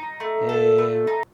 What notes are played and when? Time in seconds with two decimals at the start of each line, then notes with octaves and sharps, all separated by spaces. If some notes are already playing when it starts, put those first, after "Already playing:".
Already playing: D#4
0.20 A3
0.49 A4
0.78 A3
1.07 D#4